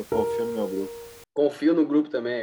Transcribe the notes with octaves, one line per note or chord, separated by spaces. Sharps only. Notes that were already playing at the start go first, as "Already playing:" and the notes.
A#4